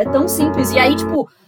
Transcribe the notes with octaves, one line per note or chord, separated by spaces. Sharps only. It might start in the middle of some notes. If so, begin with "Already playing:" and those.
F#2 C#4
A3
F#2
F#2
A3 E4
A3